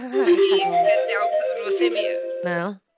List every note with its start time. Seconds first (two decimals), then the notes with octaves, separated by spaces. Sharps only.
0.13 G4
0.25 F4
0.37 G4
0.48 G4
0.60 G5
0.72 F5
0.84 D#5
0.95 C5
1.07 A#4
1.20 F5
1.31 D#5
1.43 C5
1.54 A#4
1.66 G4
1.79 F4
1.90 A#4
1.96 D#5
2.02 C5